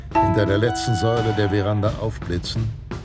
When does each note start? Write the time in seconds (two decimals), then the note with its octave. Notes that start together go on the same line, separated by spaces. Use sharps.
0.15 E4 A5
0.66 F#5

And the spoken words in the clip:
hinter der letzten Säule der Veranda aufblitzen